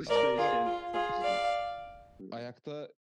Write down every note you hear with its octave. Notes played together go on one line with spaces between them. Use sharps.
A#4 D5
F4 G#4
F4
F4 G#4
D5 F5